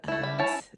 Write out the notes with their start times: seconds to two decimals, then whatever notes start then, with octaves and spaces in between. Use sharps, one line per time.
0.08 A3 E4
0.23 G3 B5
0.39 C#4 E4 A5